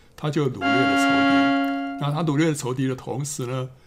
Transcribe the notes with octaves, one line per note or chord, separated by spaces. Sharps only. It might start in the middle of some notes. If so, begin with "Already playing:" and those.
C#4 F5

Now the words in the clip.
他就掳掠了仇敌。那他掳掠了仇敌的同时呢，